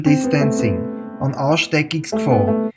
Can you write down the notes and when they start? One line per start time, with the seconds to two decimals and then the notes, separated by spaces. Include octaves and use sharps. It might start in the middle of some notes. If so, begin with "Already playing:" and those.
0.06 C4
0.24 B3
0.41 A3
0.58 B3
2.12 A3
2.30 B3
2.47 A3